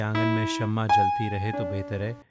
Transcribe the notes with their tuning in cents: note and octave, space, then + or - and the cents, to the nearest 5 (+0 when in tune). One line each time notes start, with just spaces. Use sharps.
E4 -20
G#5 -20
D4 -35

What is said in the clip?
आँगन में शम्मा जलती रहे तो बेहतर है।